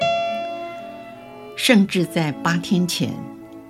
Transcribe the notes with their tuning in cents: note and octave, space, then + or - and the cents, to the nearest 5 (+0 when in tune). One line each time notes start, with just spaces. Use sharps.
F5 -45